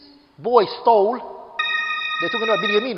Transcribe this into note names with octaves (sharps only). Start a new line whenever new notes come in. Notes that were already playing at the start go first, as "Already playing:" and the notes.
D#6 A#6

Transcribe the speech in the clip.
boy stole, they're talking about Binyamin,